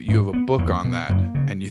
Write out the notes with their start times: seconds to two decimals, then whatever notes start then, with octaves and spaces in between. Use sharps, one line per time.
0.08 G#2 C#4
0.33 B3
0.58 E2 A#3
0.84 B2
1.09 F#2 A#3
1.35 C#3